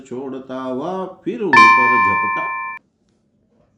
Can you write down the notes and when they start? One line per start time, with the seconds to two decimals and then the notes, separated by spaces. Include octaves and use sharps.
1.53 A#5 C6 A6 D7